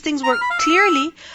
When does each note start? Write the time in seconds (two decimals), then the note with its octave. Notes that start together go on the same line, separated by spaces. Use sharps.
0.23 A#5
0.32 F6
0.41 B5
0.50 F5
0.59 E6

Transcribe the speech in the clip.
things were clearly